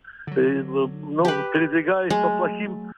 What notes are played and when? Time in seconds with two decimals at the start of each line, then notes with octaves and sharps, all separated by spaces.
0.27 D3 F#3
1.25 G4 B4
2.10 F#3 G#3 A3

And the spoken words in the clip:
ну, передвигаясь по плохим